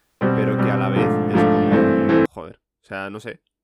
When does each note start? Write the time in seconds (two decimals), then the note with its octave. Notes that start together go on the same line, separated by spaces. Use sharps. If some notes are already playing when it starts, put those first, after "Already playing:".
0.21 B2 G3 C4
0.58 B2 G3 C4
0.96 G#2 F3 A3 D4
1.34 G#2 F3 A3 D4
1.71 G2 E3 A3 C4
2.09 E3 A3 C4